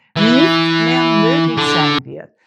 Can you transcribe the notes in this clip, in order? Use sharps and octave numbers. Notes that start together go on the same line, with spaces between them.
E3
D3